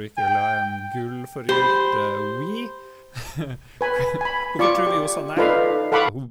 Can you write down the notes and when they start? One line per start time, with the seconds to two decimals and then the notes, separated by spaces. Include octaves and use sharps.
0.18 G5
1.49 G4 C5 B5
3.81 B4 G#5 B5
4.21 G#5 B5
4.59 F4 D5 C#6 D6
4.87 G4
5.37 D#4 F4 A4 B4 D5 F5
5.92 A4 F5 F#5 B5 C#6 D6